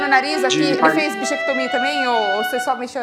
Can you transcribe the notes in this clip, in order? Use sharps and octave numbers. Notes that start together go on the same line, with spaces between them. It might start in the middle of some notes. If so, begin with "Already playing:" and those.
Already playing: G4
F#4
G4
E5
F#5
F#5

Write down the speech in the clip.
no nariz aqui? De... Ele fez bichectomia também? Ou, ou você só mexeu